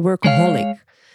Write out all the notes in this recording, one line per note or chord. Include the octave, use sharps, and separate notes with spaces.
G#3 C#5 F5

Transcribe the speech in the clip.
workaholic.